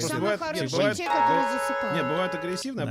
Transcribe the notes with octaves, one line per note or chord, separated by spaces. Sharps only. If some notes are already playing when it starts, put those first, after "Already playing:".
C#4 G#4 A4 B4 C#5 A#5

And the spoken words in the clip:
просто Самые бывает- нет, хорошие бывает- те, которые быв- засыпают. Не, бывают агрессивные, Да.